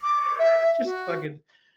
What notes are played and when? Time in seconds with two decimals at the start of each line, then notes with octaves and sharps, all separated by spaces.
0.03 D6
0.38 E5
0.84 F#4